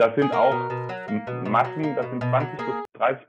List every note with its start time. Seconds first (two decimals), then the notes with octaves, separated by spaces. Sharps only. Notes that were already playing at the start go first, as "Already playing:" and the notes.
0.22 G#4
0.32 A#3 A#4
0.51 B2
0.70 B2
0.89 F#3
1.08 A#3
1.27 B2
1.45 B2
1.64 F#3
1.83 A#3
2.02 B2
2.21 B2
2.40 F#3
2.59 A#3 G#4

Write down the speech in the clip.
das sind auch Massen, das sind 20 bis 30